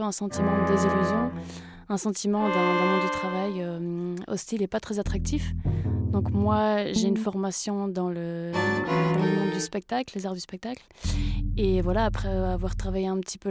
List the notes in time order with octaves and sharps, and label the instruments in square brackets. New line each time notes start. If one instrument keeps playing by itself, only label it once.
[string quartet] F2 E3 [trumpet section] G#3 D5
[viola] D4 C5
[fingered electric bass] E1
F#1 F#2 A#2 D#3
F2 G#2 B2
A3
[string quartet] G#2 F#3 D5 A5
E3 F#3 C#4 F4 B4
D#4 A4 A#4 G5
[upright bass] E1 G2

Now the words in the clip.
un sentiment de désillusion, un sentiment d'un monde du travail hostile et pas très attractif. Donc moi, j'ai une formation dans le, dans le monde du spectacle, les arts du spectacle. Et voilà, après avoir travaillé un petit peu